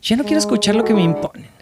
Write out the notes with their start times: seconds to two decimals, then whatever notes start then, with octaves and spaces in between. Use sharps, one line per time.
0.22 G#3
0.62 G#3
0.68 G#4
0.73 A4
0.83 F#4
0.94 E4
1.03 D4